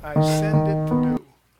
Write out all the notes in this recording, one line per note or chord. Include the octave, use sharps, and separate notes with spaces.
D#3
D#3
B3